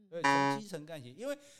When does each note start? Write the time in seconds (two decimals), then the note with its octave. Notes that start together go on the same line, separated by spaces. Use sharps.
0.24 C#3